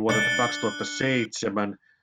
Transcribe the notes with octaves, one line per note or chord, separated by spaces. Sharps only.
D4 D5 F#6 C#7 G7